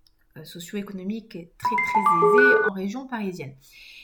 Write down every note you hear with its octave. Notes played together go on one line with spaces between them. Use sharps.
B5
C7
A5
D6
G#4
F#6
A4